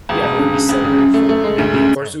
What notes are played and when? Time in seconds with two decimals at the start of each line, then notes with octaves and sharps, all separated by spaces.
0.09 E1
0.24 E1
0.39 D3
0.54 C#3
0.69 E1
0.84 C#3
0.98 F#2
1.14 A3
1.29 A3
1.44 G#3
1.59 D2
1.73 C#3